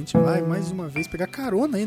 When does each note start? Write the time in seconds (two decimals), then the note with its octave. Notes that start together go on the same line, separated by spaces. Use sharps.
0.15 E3
0.96 D7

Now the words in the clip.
gente vai mais uma vez pegar carona aí